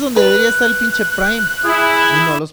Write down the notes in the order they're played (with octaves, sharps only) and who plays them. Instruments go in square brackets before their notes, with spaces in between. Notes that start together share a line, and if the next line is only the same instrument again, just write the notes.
[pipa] B4 [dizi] F#6
[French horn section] E4 [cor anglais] G#4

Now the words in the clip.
donde debería estar el pinche Prime y no los